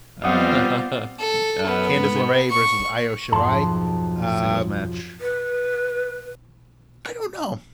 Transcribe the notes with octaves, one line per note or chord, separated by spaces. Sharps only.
G3 B3 C4 F4 F#5 D#6
A4
B3
C#6
B1 F2 G#2 A5 C6
B4